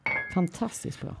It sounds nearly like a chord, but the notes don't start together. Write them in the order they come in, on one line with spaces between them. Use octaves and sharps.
C#7 C7 G#6